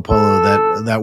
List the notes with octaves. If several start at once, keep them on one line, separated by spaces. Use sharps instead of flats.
A4